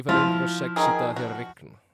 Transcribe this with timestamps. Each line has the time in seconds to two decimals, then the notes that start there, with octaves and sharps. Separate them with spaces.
0.09 F3 E4 F4
0.76 D#3 G#4
1.16 F#4